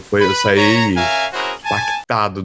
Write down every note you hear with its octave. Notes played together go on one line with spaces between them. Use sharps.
B4 B5
C#5 A#5
C#4 A#4 E5 F5 G#5
C#4 E4 F#4 G#4 A#4 C5
G#5 A5